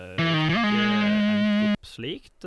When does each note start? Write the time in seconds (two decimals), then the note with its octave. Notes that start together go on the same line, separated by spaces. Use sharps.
0.19 E3
0.34 D#3
0.49 E3
0.56 A#3
0.63 G#3